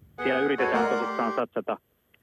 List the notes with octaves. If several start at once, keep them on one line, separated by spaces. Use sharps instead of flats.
B3 G#4 F#5
G#3 F#4 A4 B4 C#5
A3 A#4 D5 F#5 A#5 C6
G4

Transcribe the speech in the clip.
siellä yritetään tosissaan satsata